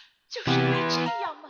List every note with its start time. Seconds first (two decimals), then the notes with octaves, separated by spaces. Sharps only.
0.47 C3 E3 B3 G4
0.75 C6
1.06 F5 A#5